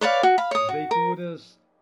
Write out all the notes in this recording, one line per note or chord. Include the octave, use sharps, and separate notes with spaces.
B4 C#5 D5 F5
F#4
F5 B5
C#5 D#6
F#4
A#4